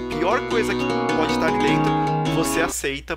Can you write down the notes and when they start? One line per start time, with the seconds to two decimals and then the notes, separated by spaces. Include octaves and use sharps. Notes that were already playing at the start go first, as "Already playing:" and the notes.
Already playing: B2 E4
0.12 A#3
0.31 B2
0.50 B2 D#4
0.70 B2
0.80 C#4
0.90 A#3
1.09 B3 D#4
1.29 B3
1.48 G#3
1.60 D#4
1.67 D#3 C#4
1.87 G#3
2.07 D#3
2.25 C#3 C#4 E4
2.45 C#3
2.55 D#4 G4